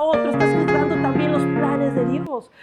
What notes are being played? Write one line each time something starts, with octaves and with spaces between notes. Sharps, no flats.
A#3 D5
C#3
G#4
F3
G#4
F#2
C#3
F3
C#3
A#3
C#3
F3